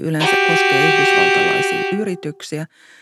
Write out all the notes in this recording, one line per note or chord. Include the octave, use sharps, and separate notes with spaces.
F#4 G4